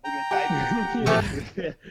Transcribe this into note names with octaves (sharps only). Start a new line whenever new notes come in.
G5 A#5
G4 F#5
F3 A3 G4 G#4 C#6 E6